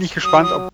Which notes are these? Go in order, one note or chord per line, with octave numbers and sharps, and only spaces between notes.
F#3 D#6
D#6